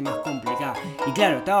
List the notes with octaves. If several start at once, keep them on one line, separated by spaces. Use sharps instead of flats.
G#3 A#3 D#4 C#5
E5 F5
B2 C4 F#4 B4
C#4 G#4 G#5
E3 A#4
C4 D#4 E4 G4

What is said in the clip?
más complicada. Y claro, estaba